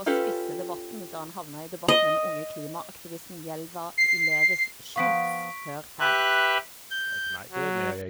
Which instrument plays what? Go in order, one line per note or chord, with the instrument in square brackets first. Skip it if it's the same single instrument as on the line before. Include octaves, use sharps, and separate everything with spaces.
[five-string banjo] C#4 F4 G4 A4 B4
[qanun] D#5
[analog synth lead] C7
[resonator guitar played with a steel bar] F3 B3 F5 [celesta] C#6 B6 D7
[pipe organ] G4 B4 E5 F#6
G6
F#3